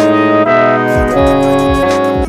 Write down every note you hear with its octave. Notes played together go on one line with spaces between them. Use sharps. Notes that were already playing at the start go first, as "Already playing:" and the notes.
Already playing: A2 G#3 D#4
D#5
B2 G#3 B3 D#4 E5
D#5
C#3 F#3 C#4
C#5
G#2 F#3 C#4